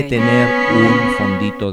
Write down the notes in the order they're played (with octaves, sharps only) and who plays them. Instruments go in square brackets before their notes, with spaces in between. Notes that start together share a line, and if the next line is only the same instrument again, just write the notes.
[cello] B3 C#4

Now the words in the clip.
ella. tener un Mm. fondito